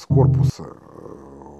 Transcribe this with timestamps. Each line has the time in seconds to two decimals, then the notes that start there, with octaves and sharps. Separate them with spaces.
0.10 F2 C3 D#3